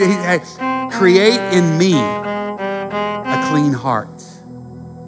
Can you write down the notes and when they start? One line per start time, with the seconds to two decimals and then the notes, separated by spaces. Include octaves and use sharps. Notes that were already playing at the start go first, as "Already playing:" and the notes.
Already playing: G#3
0.59 C4
0.92 A#3
1.26 G3
1.93 G#3
2.25 G#3
2.59 G3
2.91 G#3
3.26 C4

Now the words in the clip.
he had, create in me a clean heart.